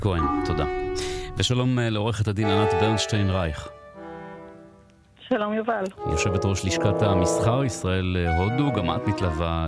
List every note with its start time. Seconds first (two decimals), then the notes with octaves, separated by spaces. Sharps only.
0.19 D4 F4 F#4 D6
2.43 G4 A4 E5 F#5 G#5
2.94 D5
3.94 E3 G3
5.98 D#2 A#2 G#4
6.67 F2 A#2 E3
8.26 F#5
8.45 D#3
8.61 B2
9.02 D#4
9.17 F4